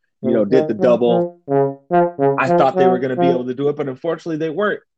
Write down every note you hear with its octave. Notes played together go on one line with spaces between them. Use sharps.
C3
D#3
F#3
F3
C#3
F3
C#3
F3
F#3
F3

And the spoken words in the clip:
you know did the double. I thought they were going to be able to do it, but unfortunately they weren't.